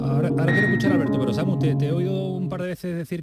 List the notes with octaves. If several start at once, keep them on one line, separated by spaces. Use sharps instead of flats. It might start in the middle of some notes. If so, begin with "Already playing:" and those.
Already playing: C#3 A#3
A#3
C#3
A#2 A#6
A#2
C#4
G#3
G#3
C#3
C#3